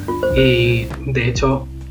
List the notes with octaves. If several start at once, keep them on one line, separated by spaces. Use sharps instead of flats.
F4
C5
C5